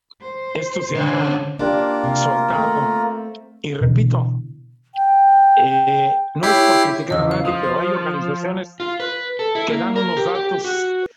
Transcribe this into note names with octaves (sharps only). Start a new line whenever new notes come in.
C5
D3 C#4
A#3 D4 F4 G4 A#4
C3
A3 C4
B2 D3 E3
G5
G5
E4 G4 C#5 C7
E2 C#3 D#5 E6
F5
F3 D#6
C5
F4
B4
A4
E4
A#3
A#4
G4
G4
F#4